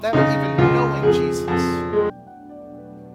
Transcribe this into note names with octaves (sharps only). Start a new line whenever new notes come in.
C#3 D#4
C#2 F4
F2 G#4
F2
G#3